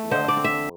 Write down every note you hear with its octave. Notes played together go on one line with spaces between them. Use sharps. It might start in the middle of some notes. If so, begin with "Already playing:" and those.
Already playing: A3 A4
D3 C5
D5
C4
E5